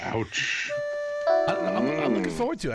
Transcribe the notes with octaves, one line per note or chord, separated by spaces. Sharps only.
D5
E4 F#4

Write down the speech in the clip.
Ouch. I don't know. I'm, I'm looking forward to it.